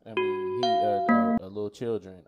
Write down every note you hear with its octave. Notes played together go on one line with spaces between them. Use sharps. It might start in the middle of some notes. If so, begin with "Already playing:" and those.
F#4
F5
A#3